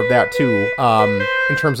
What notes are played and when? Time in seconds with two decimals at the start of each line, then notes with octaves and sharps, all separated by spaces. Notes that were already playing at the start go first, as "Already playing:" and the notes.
Already playing: B4
0.34 B4
0.99 B4
1.20 C5